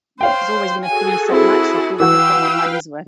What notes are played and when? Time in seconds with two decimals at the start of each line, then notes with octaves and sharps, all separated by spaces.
0.21 C5 C#5 F5 G5
0.84 F#4 G#4 A4 G#5
1.30 C4 E4
2.00 E3 F#4 B4 F5 G5 E6